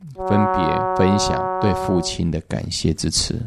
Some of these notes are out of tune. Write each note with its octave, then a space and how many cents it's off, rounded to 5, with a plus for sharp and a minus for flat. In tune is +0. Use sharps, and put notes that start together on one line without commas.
F#3 +10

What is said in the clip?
分别分享对父亲的感谢之词，